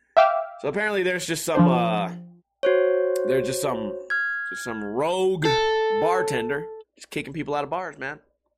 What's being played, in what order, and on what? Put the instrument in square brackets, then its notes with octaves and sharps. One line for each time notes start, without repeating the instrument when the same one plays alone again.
[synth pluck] E5 F5 G5 D6 E6 F6
F3 D4 C5
[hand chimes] F#4 C5 C#5
F6 G#6
[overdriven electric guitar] A4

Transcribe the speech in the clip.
So apparently, there's just some uh, there's just some just some rogue bartender just kicking people out of bars, man.